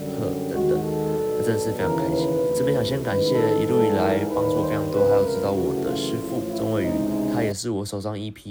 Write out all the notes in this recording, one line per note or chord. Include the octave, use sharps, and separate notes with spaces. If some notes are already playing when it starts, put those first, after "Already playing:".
Already playing: F#2 D3 G3
D#2 D#3 G#3 F#4
A4
B1 B2 G3
D#2 C#3 E3 A#4
B4
D2 C3 E3 A3
A1 G#2 D#3 B4
A4
G#2 E3 G3 A4
A#4
D#2 D#3 G3 B4
C5
C#2 C3 F3 B4
A#4
F#2 C#3 E3 A3 F#4
F4
A1 A2 F3
E4
C#2 C3 E3 G#3 D#4
D#4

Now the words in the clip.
Her 等等。真的是非常开心。这边想先感谢一路以来帮助我非常多，还有指导我的师傅钟伟宇，他也是我手上 EP